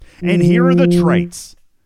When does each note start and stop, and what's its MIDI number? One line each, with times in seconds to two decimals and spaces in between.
0.23 1.22 53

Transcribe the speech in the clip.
And here are the traits